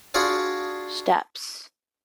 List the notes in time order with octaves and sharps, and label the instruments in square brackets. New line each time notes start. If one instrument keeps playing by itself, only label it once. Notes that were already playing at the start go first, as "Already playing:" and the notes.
[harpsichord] D4 F4 F#4 G#4 D5 G#5